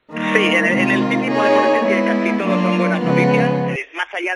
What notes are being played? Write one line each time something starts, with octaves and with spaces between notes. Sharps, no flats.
D#3 G3 A#3
C3 D#3 G#3 C4 F4
A#3 D#4 G#4 C#5
G#3 B3 E4
F#3 A#3 D4 F4
C#3 F3 G#3 B3